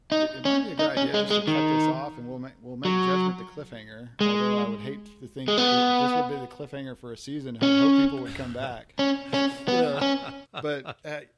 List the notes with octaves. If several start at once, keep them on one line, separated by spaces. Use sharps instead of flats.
D#4
C#4
D#4
C#4
G#3
G#3
D#3
F#3
G#3
G#3
B3
C#4
C#4
C#4
B3
C#4